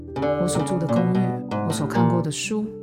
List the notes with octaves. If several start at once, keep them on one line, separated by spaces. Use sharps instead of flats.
C#3
D3
C3
C#3
A#2
B2
B2
G#2
A2
A#2